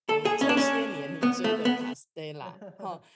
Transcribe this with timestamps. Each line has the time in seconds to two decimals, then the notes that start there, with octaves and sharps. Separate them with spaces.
0.09 A4
0.25 G#4
0.41 C#4
0.49 D4
0.57 C#4
1.23 B3
1.44 A3
1.65 B3